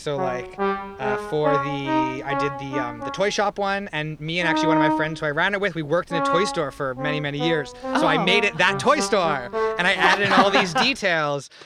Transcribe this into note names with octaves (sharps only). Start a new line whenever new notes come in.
F#3
G3
G#3
C#4
D#4
C#4
D4
C#4
D#4
C#4
C4
B3
C4
A#3
G3
G3
G3
A3
F#3
G3